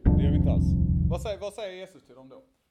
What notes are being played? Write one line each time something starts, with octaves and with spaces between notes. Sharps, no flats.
D#1 C2 F2 D4